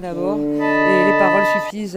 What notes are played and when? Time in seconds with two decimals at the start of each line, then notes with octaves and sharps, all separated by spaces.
0.12 D3
0.60 D#5 A5 B5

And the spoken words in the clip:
d'abord. Et les paroles suffisent